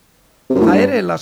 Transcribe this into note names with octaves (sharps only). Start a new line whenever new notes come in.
C3
F#2
A2
G2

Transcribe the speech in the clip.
það er eiginlega